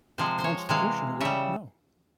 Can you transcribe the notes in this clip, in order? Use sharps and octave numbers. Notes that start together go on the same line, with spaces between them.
C3 F3 G#3 C5
C5
C#5
C3 E3 G#3 F5
C#3 G3 E5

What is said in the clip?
Constitutionally, no.